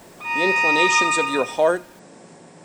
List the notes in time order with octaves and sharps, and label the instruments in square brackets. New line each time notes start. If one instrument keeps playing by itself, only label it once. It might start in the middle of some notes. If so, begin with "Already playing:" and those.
[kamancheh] A#5 D#6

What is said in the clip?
the inclinations of your heart,